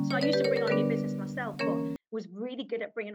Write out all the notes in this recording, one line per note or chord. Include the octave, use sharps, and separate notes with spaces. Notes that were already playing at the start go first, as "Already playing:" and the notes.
Already playing: D3 G3 A#3 C#4
C#5
B4 D5
G4 B4
A#4 C#5
A#4 C#5
D3 G3 B3 D4 B4 D5
E3 A#3 C#4 A#4 C#5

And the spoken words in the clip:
So I used to bring on new business myself, but was really good at bringing